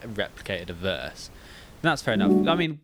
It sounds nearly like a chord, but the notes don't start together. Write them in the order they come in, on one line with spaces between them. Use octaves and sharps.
E4 G3 A3 D4 F#4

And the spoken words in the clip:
replicated a verse, then that's fair enough. I mean,